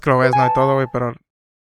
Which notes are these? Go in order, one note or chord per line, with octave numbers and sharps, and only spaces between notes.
B4
G#5
A5